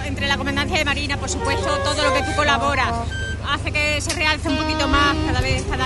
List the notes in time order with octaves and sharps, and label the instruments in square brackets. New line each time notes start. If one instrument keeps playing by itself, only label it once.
[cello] F3 G#3
[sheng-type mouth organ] A#4
C#5
C5
G5
A#3
C6
A#3
G6
[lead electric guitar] D#4